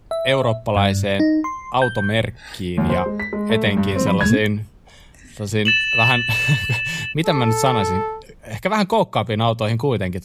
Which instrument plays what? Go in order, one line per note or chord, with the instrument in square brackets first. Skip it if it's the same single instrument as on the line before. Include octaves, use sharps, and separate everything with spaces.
[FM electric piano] E5
G2
D#4
C6
G6
[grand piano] D#2
C5
G#3
B6
G#3
A3
G2
G2
C4
B5
G#6
[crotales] A6 E7 F#7
[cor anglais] A4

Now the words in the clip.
eurooppalaiseen automerkkiin ja etenkin sellaisiin mm-hmm. Tosin vähän, mitä mä nyt sanoisin, ehkä vähän koukkaampiin autoihin kuitenkin.